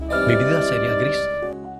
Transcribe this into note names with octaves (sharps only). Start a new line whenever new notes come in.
C3 E3 G3 D5 D#5 F6